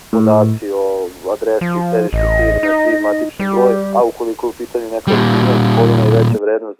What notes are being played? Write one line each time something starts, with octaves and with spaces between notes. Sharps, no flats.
A2
F3
A1 D#5
D#4
G3 G4
A#2 G3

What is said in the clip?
podaci o adresi, sedištu firme, PIB, matični broj, a ukoliko je u pitanju neka ozbiljnija kupovina i veća vrednost